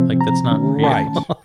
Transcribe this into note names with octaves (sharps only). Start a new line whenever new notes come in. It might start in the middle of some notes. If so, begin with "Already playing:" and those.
Already playing: C3 F3 C4
A#5
D#3 A3 C#4
A5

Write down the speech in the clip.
Like that's not real. Right.